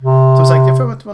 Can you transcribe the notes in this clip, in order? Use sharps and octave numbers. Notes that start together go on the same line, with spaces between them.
C3